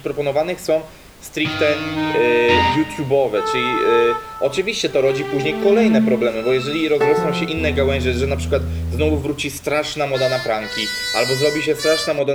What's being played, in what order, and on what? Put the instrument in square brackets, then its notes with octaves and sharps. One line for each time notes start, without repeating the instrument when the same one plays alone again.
[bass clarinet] G2 [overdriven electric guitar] D#3
[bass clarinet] D#4
[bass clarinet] F2 [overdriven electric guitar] G3 G#3 [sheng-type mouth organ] A#5
[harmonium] A4
[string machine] G4
A3
E6
[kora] F#4 A4 E5
[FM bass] F3
E2
[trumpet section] F4
B4
D5